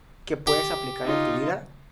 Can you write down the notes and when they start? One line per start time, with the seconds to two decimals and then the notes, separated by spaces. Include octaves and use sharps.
0.47 G4
1.05 D#4 F4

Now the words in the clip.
que puedes aplicar en tu vida